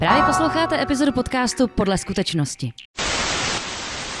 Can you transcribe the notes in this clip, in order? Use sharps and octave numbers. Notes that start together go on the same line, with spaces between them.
C#2 A#2 F#4 E6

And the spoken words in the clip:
Právě posloucháte epizodu podcastu Podle skutečnosti.